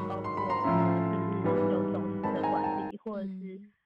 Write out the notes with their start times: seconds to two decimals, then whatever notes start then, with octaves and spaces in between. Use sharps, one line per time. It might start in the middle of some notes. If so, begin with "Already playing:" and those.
Already playing: G#2 D#3 F#3 B5 C#6
0.24 C6
0.37 B5
0.49 A#5 C6
0.64 A2 F3 A3 C#4 E4
1.44 G#2 E3 G3 B3
2.23 D#3 G#3 C4 A5 B5
2.43 G#5 A#5
2.63 G5 A5